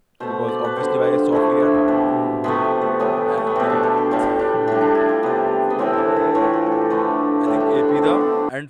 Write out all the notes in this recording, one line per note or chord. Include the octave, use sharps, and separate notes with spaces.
B2 A3 C5
D5
B4
D3 G3 C5
F4
D3 F3 A3 E4
F4
E4
C4
B2 G3
C3 F3 A3 B3
A3
A2 E3 G3 B3
A3
B3
B2 G3 C4
D4
A4
G4
A2 G3 F4
D4
A2 G3 D4
D4
E4
F4
C3 G3 B3
B3
A2 E3 G3 C4
D4 E4
E4
A2 E3 A3 F4
F4
A4
G4
D3 F3 A3 B4
A2 G3 A4
D4
D4
C4
D3 A3 B3
C4